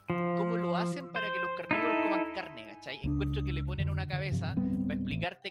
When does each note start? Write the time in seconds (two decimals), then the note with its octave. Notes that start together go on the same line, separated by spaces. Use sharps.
0.10 F3
1.16 C5
1.71 D#4 E4 A4
3.04 C#2 B3 D4
3.78 F2 D3
4.13 D3
4.31 G2 C3 F3
4.56 D1 G3 B3 C4
5.10 A1